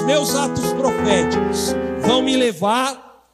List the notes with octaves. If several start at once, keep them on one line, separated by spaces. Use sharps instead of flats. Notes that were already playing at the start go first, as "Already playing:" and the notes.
Already playing: E3 G#4
B3
F3 G#4
A4
E2
A4
G3 G#4
C4
D#4 A4